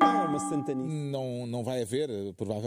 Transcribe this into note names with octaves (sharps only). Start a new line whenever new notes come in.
D4 D6